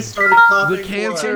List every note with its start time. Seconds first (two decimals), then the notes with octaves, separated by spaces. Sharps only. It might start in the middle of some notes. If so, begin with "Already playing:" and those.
0.20 B6
0.26 F6
0.32 A#5
0.37 F6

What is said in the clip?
started coughing. the cancer,